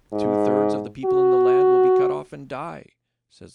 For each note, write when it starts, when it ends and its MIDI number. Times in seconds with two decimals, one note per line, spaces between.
0.13 0.89 44
1.05 2.20 66